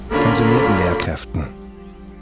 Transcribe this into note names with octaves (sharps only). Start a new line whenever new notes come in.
D3 A#3 C#4 F4 A#4 B5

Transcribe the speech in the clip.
pensionierten Lehrkräften.